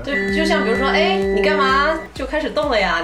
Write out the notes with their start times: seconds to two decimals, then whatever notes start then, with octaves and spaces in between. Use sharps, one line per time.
0.12 G3 A6 B6